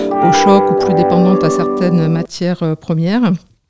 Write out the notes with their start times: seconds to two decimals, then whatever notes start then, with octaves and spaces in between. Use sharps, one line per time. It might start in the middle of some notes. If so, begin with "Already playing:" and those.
Already playing: G2 D3 A#3 E4
0.11 G4
0.22 A#4
0.33 B4
0.77 G2 E3 G3 B3
1.11 C#5
1.22 D5
1.33 C#5
1.45 D5
1.56 D5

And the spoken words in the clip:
au choc ou plus dépendantes à certaines matières premières.